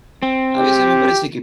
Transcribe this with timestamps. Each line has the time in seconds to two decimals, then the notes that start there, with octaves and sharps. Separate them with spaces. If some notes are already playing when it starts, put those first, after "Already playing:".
0.23 C4
0.58 G4